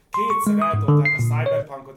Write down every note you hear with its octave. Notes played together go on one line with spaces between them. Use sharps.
C6
C#6
G#3
D#6
G#2
D3
C7
A#2
C#5